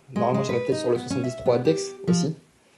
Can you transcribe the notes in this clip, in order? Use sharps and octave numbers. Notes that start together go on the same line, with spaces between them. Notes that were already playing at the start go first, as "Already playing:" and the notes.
G#3
G#3
B4
D#4
B3
C#4
E5
B3
G4
F3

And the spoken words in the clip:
Normalement, j'irai peut-être sur le 73 Dex aussi.